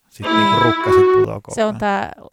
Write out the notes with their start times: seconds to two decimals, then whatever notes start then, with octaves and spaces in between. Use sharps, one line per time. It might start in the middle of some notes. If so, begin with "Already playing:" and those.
0.24 E4
0.83 F#4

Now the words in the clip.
Sitten niin. niin rukkaset putoaa Se on tämä